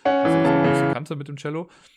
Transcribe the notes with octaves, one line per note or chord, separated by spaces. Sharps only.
C#4 F#5
E3
C#3 A5
C#3